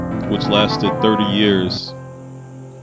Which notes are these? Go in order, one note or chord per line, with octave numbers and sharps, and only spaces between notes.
A2
B2
D3
E3
D3 B3
A3
A3
B3
A2
B2
A2
G2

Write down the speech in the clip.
which lasted 30 years,